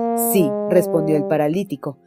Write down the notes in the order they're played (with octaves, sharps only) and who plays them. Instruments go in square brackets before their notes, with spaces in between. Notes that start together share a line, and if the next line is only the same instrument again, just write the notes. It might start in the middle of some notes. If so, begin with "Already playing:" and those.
Already playing: [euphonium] A#3
G#3
G3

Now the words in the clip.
Sí, respondió el paralítico.